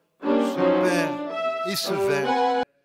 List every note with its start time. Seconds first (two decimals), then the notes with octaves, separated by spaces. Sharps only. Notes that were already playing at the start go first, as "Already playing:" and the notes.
0.24 G3 A#3 C#4 D4
0.58 F3 F#3 C#4 D#4
0.89 D4
1.33 E5
1.84 G3 G4
2.24 C4 B4 F#5 G#5